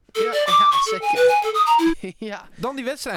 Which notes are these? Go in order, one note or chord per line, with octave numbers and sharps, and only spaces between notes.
A4
D5
D6
C#6
A4
G#5
B4
G#5
A4
D#6
A#5
E4